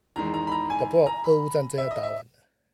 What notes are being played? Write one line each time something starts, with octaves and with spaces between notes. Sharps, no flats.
E2 D#3 G#3 A#5
A#5
B5
A#5
G#5
A#5
B5
E5
D#5
E5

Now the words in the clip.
搞不好俄乌战争要打完了，